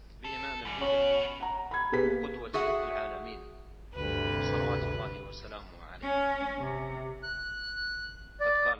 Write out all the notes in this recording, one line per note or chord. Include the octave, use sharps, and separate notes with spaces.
A4
F#2 G3
B3 C#4 F#4
F#5 A#5
B5 G#6
B2 G4 G#4 B4 B6
A#3
F#4 G#4 E5 F#5
D2 G2 C3 B4
C#4
C3
F#6
D5